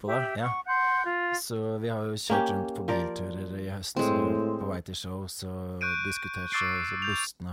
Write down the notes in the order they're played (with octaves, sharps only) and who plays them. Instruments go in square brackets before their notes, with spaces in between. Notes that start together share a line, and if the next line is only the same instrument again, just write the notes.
[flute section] G4 E5
F#5 C#6
F#5 C6 F#6 G6
F4
[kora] A#3 C#4 G4
F3 A#4 D5
[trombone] A2 [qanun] G#3 C4
[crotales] C#6 F#6 G6 D7 D#7
C#6 D6 E6 A6 C7 D7
G6 F7